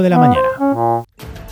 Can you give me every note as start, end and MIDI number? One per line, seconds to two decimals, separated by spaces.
0.11 0.32 59
0.35 0.50 72
0.59 0.72 61
0.74 0.96 46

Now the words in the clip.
de la mañana.